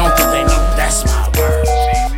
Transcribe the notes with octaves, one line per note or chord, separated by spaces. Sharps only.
C#3 E3 G3 E5 D#6 G#6
G#3
B2 A#4 D#5
F#5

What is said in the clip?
don't think they know, that's my word.